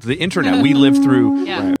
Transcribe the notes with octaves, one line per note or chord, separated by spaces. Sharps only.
C#4
F#4
E4
C#4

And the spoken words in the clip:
The internet, we lived through Yeah. Right.